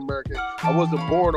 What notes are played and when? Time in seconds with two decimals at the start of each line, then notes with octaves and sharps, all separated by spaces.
0.35 F#5 D6 F6
0.63 E3 G5 A5 D6
0.96 C#4 F5 B5